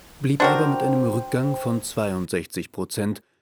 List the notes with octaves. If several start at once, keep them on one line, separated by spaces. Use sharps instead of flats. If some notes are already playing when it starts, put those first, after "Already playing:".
D4 F#4 A#4 C5 G5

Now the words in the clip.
blieb aber mit einem Rückgang von 62 Prozent